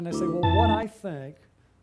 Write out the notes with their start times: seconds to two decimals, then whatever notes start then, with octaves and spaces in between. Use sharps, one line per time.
0.11 D2 E4 D6
0.28 B4
0.43 F2 E3 A5
0.63 A3 D4